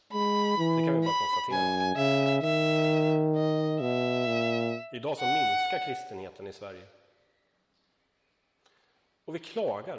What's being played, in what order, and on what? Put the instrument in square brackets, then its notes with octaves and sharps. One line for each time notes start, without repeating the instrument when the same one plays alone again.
[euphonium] G#3 [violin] B5
[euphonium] E3
[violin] B5
[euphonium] F#2 [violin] G#5
[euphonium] C#3 [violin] E5
[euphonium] D#3 [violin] E5
[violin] D#5
[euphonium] B2 [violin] E5
[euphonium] A#2
[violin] F#5